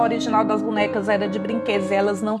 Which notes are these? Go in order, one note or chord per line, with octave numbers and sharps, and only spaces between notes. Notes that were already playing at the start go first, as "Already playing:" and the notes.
Already playing: F2 C3 D#3 D#5
F2 C3 D#3
G2 D#3 C5
C5
C#5
G2 D#3 C#5
C5
C5
G2 D#3 C#5